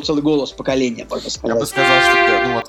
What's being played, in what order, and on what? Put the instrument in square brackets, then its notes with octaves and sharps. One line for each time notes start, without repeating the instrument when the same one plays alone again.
[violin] F4 G4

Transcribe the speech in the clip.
целый голос поколения, можно Я сказать. бы сказал, что, ну вот